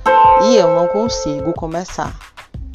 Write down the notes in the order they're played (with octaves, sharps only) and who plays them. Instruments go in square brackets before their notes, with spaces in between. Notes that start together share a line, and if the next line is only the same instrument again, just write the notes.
[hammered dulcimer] A4 C5